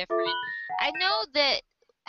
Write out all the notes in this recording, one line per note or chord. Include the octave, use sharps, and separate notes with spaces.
F4 A4 E5 D6 A6
B5 F#6 F#7 G7
A6 A#6
F#5 G#5 A#5
G6 A#6 D#7 E7
E5 D6